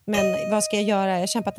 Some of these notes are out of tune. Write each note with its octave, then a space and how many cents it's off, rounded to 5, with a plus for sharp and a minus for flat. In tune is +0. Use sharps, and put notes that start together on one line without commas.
D#5 +0